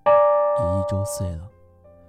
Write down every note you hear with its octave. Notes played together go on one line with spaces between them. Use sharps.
D5 G#5 A#5 D6